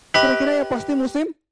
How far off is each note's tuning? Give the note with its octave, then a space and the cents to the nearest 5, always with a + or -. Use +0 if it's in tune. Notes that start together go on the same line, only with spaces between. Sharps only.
G4 +0 B4 +0 D#5 +40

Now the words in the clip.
Kira-kira ya pasti musim